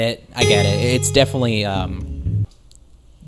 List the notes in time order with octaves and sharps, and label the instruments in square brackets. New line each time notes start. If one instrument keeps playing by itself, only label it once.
[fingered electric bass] G2 D3 F#3 [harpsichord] G#4
[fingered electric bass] D1 B1 C#4
E2 G#2 B2